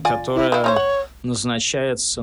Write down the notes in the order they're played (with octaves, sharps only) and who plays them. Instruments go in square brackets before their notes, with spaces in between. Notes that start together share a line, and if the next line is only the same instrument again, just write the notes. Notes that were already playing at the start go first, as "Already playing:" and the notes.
[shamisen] F4 D5 G#5
[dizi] E4
[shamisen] D#3 E4 [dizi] F5
[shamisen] D#4 F4 C5 [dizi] C#5
[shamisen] F#5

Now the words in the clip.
которое назначается